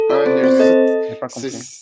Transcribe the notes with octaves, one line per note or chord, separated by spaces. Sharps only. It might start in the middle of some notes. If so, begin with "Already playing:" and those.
Already playing: A4
F4 D5
D5
C4 C5
C4 C5
A4 D#5